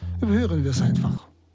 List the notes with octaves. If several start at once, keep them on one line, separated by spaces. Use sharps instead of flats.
F2
C3 F3 F#3 G#3